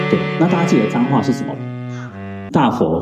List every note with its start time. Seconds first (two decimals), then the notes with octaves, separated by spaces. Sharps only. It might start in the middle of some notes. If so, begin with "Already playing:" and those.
Already playing: D3 F#3
0.46 D3 F#3
1.01 C#3
1.57 B2
2.12 G2